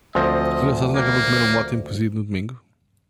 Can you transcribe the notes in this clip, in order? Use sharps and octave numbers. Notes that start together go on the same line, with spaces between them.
D2 F3 C4 D#5
A#3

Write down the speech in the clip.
Olha, sabes onde é que eu vou comer um ótimo cozido no domingo?